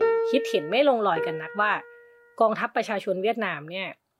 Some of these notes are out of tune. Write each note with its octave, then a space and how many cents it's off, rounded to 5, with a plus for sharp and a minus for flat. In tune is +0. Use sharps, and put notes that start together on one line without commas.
A#4 -40
A#4 +35